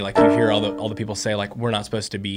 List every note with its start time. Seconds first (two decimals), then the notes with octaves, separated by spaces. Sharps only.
0.16 D4 A#4 E5 A5